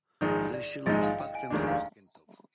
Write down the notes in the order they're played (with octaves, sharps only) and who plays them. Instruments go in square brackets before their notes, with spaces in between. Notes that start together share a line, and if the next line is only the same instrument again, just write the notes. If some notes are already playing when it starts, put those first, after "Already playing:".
[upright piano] A#1 G#2 D#3 G#3 D#4 [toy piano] D5
[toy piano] D5
[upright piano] A#1 G#2 D#3 G#3 D#4 [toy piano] D#5
[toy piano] F5
G5
G#5
[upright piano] F1 D#2 D#3 G#3 D4
[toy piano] F5